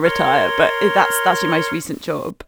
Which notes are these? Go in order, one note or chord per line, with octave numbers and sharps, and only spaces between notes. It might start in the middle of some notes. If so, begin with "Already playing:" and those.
A#4 C#5 C6